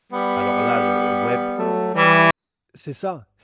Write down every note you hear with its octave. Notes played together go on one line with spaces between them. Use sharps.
G3 B3
F#3 A3
E3 G3